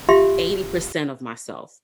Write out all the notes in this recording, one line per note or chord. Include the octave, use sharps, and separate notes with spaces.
F4 G4 E5 F5 C6